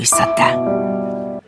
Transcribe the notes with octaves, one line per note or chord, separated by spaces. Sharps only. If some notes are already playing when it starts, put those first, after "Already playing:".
E4 D6
B2
G3